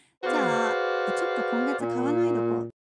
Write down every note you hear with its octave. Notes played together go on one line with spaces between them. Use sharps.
F#4 G#4 B4 C5 D5 F5
A#2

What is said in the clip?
じゃあ、あちょっと今月買わないどこっ